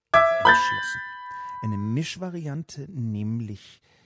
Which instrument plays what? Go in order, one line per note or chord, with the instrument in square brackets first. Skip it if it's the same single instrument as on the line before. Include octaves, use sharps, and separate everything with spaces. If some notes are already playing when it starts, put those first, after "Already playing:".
[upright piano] E5 D6 G#6
B5 G6 A6